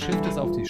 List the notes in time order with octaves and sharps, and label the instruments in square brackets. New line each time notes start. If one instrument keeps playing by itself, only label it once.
[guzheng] D3
[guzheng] E3 [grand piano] G3
[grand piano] F4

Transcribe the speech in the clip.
hm. Schiff, das auf dich